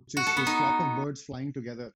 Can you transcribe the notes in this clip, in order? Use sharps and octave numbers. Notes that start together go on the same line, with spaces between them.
F#4
A4
B3
D#4